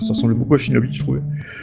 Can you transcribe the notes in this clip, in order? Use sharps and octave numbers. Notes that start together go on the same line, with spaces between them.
A3
C#4
B2
B2
G#3
D3
D3
D3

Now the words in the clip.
Ça ressemblait beaucoup à Shinobi, je trouvais.